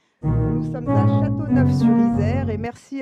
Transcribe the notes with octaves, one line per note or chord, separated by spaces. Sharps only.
B1 A#2 D#3
A#1 G#2 C#4
F#1 F#2 C#3 B3
A#3
G#1 F#2 C#3